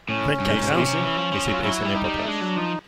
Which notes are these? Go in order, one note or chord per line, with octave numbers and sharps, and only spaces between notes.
A2 C#4
G2
G#2
C3
C3
E3
F3
F3
F#3 F4
F#3 E4
G3
D#4
G3
A3
G#3 D4
F#3
F3 D#4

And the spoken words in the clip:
24 Et ans c'est- aussi. Et c'est, et c'est même pas proche.